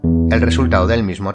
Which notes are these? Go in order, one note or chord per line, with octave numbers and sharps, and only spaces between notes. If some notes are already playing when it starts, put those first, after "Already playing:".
E2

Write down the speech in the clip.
el resultado del mismo